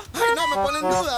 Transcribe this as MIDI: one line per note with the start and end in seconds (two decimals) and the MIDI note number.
0.20 0.33 70
0.39 0.53 83
0.54 0.65 55
0.69 0.80 87
0.81 1.00 54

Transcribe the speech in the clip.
Ay, no, me ponen duda.